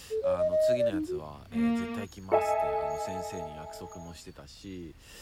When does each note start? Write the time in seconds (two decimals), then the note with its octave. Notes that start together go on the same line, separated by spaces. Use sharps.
0.10 A4
0.23 C#5
0.38 D#5
0.51 D#5
0.78 D5
0.91 D#4
1.08 F#4
1.52 A#3
2.32 A4 D#5 E5 G#5